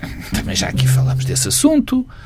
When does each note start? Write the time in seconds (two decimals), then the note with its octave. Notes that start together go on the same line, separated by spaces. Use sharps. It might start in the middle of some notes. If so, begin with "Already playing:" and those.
0.32 A3
0.46 G3
0.60 D3
0.74 C3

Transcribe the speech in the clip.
também já aqui falamos desse assunto,